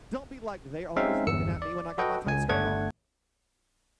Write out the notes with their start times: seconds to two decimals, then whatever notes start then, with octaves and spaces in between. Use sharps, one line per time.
0.96 G#3 C4 C#4 D#4 E5 F5
1.27 G1 E2 E6 C#7
1.62 D5
1.98 F#4 A4 B4 D#5 G5
2.26 C#2 G#5
2.49 G1 A3 D4 F#5 G#6